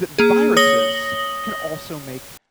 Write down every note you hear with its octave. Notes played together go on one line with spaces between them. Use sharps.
A#3 G#4
C#5 D#6 A#6 F#7 G7